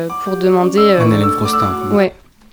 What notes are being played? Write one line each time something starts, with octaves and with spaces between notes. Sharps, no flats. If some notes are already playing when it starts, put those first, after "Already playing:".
F#5 D6
G4
D5
C#4
D5 E6
D4 C#6
A4
E6
A3
F#5 D6
E6
F#4 D6
C#5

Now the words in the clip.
pour demander Anne-Hélène Frostin. Ouais.